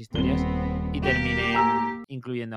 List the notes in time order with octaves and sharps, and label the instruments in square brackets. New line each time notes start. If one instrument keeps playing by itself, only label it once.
[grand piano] D#1 G7 [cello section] B3 C4
[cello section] A#3 G4
[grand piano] G#5 A#5 E6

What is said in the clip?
historias y terminen incluyendo